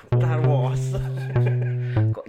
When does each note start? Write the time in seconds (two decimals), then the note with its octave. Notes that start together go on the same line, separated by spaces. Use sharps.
0.12 B2
0.44 C3
1.36 B2
1.96 A2